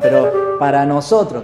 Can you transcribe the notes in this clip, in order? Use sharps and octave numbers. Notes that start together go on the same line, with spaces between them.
D5
D5
G#4
G4